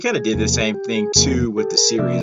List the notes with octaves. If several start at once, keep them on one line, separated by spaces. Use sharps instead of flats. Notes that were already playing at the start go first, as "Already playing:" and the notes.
G#4
E2 C3 F3 A#3 G#4
G#4
G4
G#4
E2 C3 F3 A#3 G#4
G4 A4
G#4 A#4
C3 F3 A#3 D5 E5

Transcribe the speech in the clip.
kind of did the same thing too with the series.